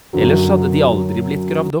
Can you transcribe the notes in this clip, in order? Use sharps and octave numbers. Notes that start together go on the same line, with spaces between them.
F#2 D3 F#3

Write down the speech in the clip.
ellers hadde de aldri blitt gravd